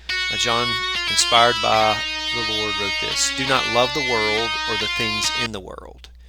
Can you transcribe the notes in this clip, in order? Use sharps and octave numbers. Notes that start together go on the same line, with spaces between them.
F#4
F4
E4
F4
E4
E4
D#4
C#4
D#4
D4
D#4
F4
D#4